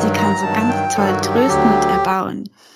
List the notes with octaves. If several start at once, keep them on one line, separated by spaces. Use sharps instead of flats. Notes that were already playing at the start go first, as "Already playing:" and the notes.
Already playing: G2 D#3 F#3
A#5
G2 D#3 F#3 A5
G5
G2 D#3 F#3 A4
F#4
G4
A4
D2 D3 F#3 G4